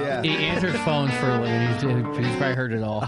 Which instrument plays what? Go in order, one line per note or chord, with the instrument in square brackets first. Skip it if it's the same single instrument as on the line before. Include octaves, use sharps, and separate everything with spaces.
[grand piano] F#3
[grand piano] G3 [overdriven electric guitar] C#4
[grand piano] G2
[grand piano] A#3 [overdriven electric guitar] D4
[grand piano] A#3
[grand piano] B1 [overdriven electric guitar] B3
[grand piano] G#3
[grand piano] F3 [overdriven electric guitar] A#3
[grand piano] B1
D3
D3
[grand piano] F#3 [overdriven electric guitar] C4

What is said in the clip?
Yeah. he answers phones for a living. He's he's probably heard it all.